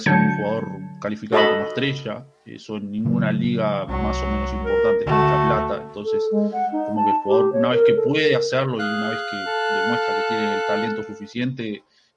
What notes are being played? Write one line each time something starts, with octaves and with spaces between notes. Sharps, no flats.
D3 F#3 A5 G6 G#6 C#7
F#4 A4 D#5 A5 B5
C#3 E3 F#3
C2 F#3
A#4
D2 D3 A3 F#4
A4
G#3
F#5
D#4
A5
G4
C#5
A#4
A4
A#4
G#4 F5 F#6
A4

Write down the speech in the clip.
ser un jugador calificado como estrella. Eso en ninguna liga más o menos importante es mucha plata. Entonces, como que el jugador, una vez que puede hacerlo y una vez que demuestra que tiene el talento suficiente,